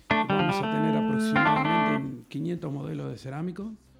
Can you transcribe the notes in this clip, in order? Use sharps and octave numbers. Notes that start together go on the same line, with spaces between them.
A3 D4
G3
F3
G3
A3
C4 F4
A3 D4
C4
A3 D4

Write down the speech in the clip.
vamos a tener aproximadamente en 500 modelos de cerámico